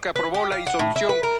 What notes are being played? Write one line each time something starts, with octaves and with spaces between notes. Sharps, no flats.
B4
G4
F5
F#5
A2
E4
B4
A#4